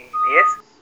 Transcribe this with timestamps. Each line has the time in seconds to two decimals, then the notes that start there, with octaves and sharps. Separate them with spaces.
0.13 D#6